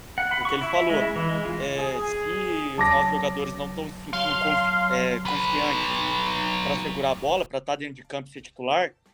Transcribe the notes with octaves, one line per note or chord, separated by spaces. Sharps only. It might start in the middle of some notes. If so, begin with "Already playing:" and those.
F#5
B5
C#6
E4
E5
G#3
E4
E3
G#3
F4
G#4
F#3 A5 D6 A#6
F#3 F5 C6
F#3 B4